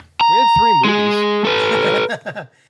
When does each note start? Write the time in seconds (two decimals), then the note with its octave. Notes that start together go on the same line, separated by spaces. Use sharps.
0.21 A#5
0.84 G#3 G#4
1.45 A4 B4